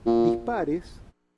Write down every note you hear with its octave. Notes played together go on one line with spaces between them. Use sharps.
A#2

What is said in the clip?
dispares,